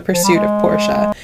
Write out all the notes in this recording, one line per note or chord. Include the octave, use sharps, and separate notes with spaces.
F3
G3
G#3